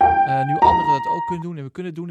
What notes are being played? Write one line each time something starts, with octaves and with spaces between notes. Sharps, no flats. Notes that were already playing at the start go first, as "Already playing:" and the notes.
G5
A#5